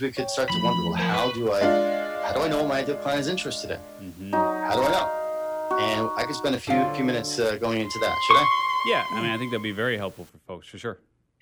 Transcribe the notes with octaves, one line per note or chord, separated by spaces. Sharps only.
C#5 G5
E3 F3 A3 B5
F3 A#4 C5 G#5 B5
B4 C#6
G#3 D4 F4
F#3 D#4
F5
F#4
D3 F#3 F4
C6
C#6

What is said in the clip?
we could start to wonder, well, how do I how do I know what my ideal client is interested in? hmm How do I know? And I could spend a few few minutes uh, going into that. Should I? Yeah, I mean, I think that'd be very helpful for folks for sure.